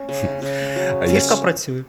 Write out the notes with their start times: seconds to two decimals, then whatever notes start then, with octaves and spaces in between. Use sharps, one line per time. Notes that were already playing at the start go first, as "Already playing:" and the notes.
Already playing: C#4
0.09 C#3
0.42 C#3
0.76 F#3
1.09 C#4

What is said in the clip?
А я фішка с- працює.